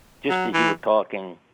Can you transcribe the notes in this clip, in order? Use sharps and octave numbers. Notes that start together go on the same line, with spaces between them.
F#3
E3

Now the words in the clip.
just as you were talking,